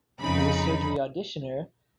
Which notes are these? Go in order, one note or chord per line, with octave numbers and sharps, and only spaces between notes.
F2 C#3 D#4 B5